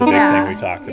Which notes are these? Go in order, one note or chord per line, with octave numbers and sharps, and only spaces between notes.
B3
D#4
D4